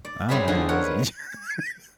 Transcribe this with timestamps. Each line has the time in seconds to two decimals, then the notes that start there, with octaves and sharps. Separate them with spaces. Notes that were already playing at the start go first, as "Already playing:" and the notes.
0.05 D5
0.29 F#2 F#3 G3 C4 G#4 B5
0.48 D3 F3 D#4 G#4 D#5 F#5
0.69 A#4 C#5 F#5
0.84 B4